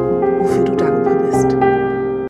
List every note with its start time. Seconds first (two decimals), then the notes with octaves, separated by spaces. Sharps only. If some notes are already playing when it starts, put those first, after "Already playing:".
Already playing: C2 F4 G#4 C5
0.09 C3 F3 A#3
0.22 G4
0.40 G4
0.49 C2 F4 G#4
0.77 F4 G#4
0.92 C3 F3 A#3
1.06 G4
1.33 C2 G4
1.61 G4